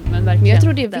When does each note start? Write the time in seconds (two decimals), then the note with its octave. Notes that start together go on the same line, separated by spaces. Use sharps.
0.06 G#2